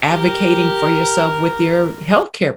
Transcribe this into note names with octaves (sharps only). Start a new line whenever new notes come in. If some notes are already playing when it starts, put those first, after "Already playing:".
G4 A#4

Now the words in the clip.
advocating for yourself with your healthcare